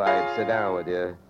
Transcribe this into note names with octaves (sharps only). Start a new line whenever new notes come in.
F4 G#4 C#5 F5 B5 A#6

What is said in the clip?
I'd sit down with you,